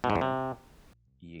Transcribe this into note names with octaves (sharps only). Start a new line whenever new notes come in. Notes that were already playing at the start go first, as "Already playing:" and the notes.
B2
G#2
E2
C3